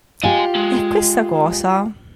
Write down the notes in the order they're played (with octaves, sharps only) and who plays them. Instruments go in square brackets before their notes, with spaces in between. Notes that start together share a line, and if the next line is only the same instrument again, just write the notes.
[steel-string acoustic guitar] F4 G4 [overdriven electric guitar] D#5 G#5
[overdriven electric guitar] G#3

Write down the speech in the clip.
E questa cosa